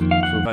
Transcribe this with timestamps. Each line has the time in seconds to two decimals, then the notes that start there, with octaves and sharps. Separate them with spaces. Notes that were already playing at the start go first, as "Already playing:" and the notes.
Already playing: F2 D#3 A#3
0.11 F5
0.23 F#5